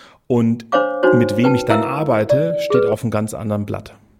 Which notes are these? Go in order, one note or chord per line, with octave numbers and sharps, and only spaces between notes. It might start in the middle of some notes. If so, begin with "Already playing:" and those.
D4 C5 C#5 F5 D6
D4 D#4 F#4 C5 C#5
B4 G5 A5
E4 A#4 E5 F5 E6
D5
G#4 B4